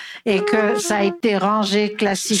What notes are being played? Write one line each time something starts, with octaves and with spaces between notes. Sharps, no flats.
G4
G#4
F4
F4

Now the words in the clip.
et que ça a été rangé, classifié.